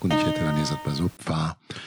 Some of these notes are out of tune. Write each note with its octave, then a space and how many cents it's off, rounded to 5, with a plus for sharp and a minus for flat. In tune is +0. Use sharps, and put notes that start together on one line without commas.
D#4 -25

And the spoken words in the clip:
Und ich hätte dann gesagt, bei so fahr,